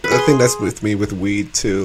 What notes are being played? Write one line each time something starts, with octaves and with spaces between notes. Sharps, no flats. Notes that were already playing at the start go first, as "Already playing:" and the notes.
B4
G#4
C6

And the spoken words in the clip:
I think that's with me with weed too.